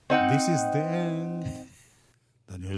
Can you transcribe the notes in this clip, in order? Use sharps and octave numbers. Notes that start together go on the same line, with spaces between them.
C4 D#4 F#5 G5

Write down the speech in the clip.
This is the end. דניאל